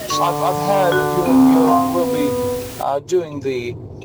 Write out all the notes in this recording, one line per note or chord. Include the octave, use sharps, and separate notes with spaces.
D3 C#6
F#4
D2 C4
F5 C6
B3